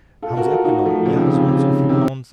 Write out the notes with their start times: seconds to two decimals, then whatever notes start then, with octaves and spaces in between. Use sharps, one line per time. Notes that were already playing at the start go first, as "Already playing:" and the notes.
0.22 F4 A4
0.37 F#4 A#4
0.51 F4 A4
0.64 D#4 F#4
0.86 F3 A3
1.06 C#3 F3
1.17 C3 D#3
1.27 C#3
1.37 C3
1.48 C#3
1.89 C3 D#3